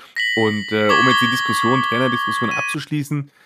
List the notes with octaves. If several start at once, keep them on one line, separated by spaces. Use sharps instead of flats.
A#6 B6 F#7
C#6 D6 G#6 G7
C#6 G7
D#7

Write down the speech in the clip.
Und äh, um jetzt die Diskussion, Trainerdiskussion abzuschließen,